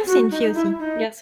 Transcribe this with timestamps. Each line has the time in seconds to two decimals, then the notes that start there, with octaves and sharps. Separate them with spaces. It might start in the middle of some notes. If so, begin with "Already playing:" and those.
0.07 F#4
0.31 D#4
0.55 E4
0.79 D#4